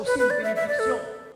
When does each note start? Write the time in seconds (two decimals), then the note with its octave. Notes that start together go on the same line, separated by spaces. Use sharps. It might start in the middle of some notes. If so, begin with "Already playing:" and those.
0.06 B4
0.19 B4
0.30 D5
0.44 E5
0.56 E5
0.68 D5
0.79 A4